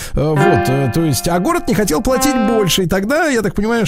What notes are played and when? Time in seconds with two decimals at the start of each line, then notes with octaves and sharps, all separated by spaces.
0.36 G3 F4
2.14 C4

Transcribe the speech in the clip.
Э, вот, то есть, а город не хотел платить больше, и тогда, я так понимаю,